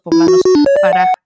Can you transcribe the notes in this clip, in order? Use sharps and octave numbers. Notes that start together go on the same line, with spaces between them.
E4
F#4
F#4
D4
C#5
D5
F#5